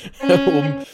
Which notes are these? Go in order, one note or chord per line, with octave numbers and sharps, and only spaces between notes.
C#4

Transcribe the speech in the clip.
um,